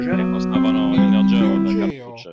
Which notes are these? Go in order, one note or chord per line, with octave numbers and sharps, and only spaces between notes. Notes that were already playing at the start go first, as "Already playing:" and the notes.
Already playing: B3
F#3
C4
G3
E4